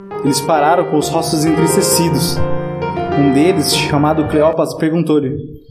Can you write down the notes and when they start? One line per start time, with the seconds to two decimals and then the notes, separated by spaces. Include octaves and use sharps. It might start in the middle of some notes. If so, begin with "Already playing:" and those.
Already playing: G3
0.11 D#3 G#4
0.26 A#4
0.34 D#3
0.56 D#3 G4
0.79 D#3
1.01 D2 F4
1.24 D2
1.46 D2 G4
1.53 G#4
1.58 A#4
1.69 F3 C5
1.81 C5
1.91 F2 A#4
2.14 D3
2.37 D3 C5
2.60 F2
2.82 G2 A#4
2.97 F4
3.04 G2
3.12 G4
3.27 F3
3.50 G2
3.72 D3 A#4
3.95 D#2
4.17 D#2 D5
4.32 D#5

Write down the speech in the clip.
Eles pararam com os rostos entristecidos. Um deles, chamado Cleopas, perguntou-lhe: